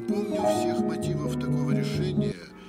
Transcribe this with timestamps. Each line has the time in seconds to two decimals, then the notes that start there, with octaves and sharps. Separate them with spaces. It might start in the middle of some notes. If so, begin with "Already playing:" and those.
Already playing: A#2
0.08 G#3
0.31 D#4
0.39 G#5
0.43 D#5 F#5
0.55 A#2
0.78 G#3
1.02 D2
1.24 B3
1.48 D3
1.71 G#3
1.94 D2
2.17 G#3